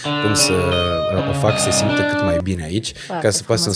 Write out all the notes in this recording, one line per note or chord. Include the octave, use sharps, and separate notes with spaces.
D3
C#3
D#5
C#3
C2 D#5
D4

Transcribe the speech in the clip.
cum să uh, o fac să se simtă cât mai bine aici, foarte ca să poată să-mi